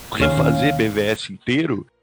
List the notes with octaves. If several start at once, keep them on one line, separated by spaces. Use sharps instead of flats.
D#2 C#4 F5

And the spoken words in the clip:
Refazer BVS inteiro,